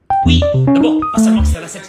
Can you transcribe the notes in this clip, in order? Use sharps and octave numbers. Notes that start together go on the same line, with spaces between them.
G5
E2
D5
C3
C#4
D#4
D#6
A3
D2